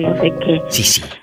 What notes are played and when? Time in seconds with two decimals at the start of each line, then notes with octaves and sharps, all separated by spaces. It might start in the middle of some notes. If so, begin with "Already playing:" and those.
0.04 C3 D#3 F#3 D#5
0.20 C#5
0.36 C5
0.53 C5
0.70 A2 F#3